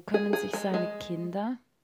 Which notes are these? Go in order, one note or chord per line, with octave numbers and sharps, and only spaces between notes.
G#4
G#4
G#3
G#3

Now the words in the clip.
können sich seine Kinder,